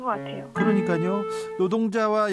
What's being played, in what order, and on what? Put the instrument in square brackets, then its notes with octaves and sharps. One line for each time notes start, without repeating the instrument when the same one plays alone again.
[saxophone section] C#3
[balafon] F3 A#3 D4 [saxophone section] A4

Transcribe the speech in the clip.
것 같아요. 그러니까요. 노동자와